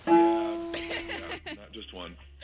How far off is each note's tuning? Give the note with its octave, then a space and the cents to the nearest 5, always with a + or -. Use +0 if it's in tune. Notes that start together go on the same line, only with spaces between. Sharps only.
E4 +40 G#5 +35